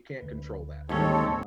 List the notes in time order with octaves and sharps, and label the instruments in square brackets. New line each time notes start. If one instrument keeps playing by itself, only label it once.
[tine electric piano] D2 B4
[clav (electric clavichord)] D#2 C#4 [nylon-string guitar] G#2 G3 G#3 [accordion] C4 A4 C#5